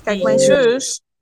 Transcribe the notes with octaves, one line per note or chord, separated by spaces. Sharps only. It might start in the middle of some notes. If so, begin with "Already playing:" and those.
D3 G3 C4 C5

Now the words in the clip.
Kijk, mijn zus,